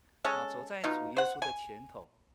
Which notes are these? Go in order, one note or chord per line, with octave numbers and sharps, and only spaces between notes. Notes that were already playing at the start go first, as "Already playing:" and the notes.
G#3 C#4 A4
B2 D#4 F4
C5 F#5
G#5